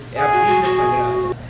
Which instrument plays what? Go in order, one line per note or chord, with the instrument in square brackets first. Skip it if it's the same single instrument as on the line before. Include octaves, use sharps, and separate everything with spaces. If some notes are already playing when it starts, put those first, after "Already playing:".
[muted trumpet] G#4
[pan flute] F#4
F#4
F#4
[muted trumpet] G#4